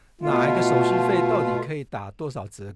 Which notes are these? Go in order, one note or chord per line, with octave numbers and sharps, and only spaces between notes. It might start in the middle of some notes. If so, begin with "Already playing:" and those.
B2 A3 F4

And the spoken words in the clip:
哪一个手续费到底可以打多少折？